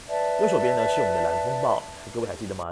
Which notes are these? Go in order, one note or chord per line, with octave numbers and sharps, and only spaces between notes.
B4 D5 E5 A5